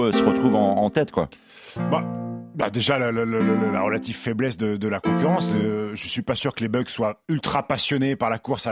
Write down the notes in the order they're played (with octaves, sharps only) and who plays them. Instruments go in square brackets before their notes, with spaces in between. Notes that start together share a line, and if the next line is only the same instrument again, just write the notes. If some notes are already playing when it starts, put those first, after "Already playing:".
[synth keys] A3 C4 G4 A#4
A#2 F3 A#3
G3 C4 E4
F3 A#3 E4 A4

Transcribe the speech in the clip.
euh, se retrouve en, en tête quoi? Bah, bah déjà la, la, la, la- la relative faiblesse de, de la concurrence. Euh, je suis pas sûr que les Bucks soient ultra passionnés par la course à